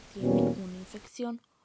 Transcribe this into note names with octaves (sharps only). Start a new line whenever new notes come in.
E2 B2 G3 A#3 C#4